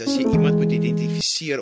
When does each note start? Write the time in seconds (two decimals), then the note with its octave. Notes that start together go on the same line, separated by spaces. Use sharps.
0.06 C#4
0.15 C4
0.24 A3
0.33 E3 G#3